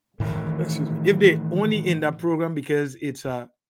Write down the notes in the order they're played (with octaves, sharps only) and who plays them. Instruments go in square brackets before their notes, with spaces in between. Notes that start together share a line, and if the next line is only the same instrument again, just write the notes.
[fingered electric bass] A2 D#3 E3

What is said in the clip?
excuse me, if they're only in that program because it's a